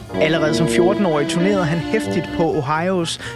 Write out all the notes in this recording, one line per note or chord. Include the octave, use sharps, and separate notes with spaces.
F#2 E4
A#2
D4
G2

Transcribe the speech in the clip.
Allerede som 14-årig turnerede han hæftigt på Ohios